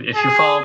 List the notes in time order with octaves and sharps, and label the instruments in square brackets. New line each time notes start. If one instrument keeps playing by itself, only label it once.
[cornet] G#4